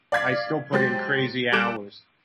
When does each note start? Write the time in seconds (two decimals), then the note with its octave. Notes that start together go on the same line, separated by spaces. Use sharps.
0.12 D5 F5 G#6 B6
0.72 F#3 G#3 G4 C5 A6
1.52 G3 A4 D6 F#6 D7 E7